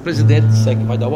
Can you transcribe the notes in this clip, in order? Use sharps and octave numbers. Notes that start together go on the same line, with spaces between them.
A2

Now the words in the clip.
presidente disser que vai dar o